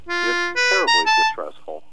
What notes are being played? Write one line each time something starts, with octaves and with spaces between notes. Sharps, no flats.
F4
B4
A#5
A5